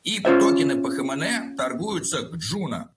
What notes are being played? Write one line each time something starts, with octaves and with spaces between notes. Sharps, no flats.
C#4 F4 C5 E5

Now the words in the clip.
И токены PHMN торгуются к Juno.